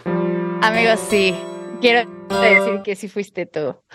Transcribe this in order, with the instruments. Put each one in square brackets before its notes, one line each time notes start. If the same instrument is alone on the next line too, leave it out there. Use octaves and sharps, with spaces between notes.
[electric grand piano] F3 G3
[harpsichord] F#3
E5 C#6
[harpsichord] G3 F5 [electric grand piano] G4